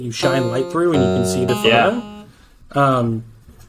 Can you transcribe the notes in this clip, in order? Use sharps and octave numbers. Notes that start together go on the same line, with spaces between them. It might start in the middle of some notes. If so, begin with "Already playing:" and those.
F3
F#2
G#3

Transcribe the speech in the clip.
you shine light through, and you can see the photo. Um,